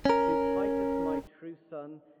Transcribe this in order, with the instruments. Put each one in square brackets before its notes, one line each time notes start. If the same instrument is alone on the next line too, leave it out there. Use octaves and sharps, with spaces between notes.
[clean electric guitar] C#4 A#4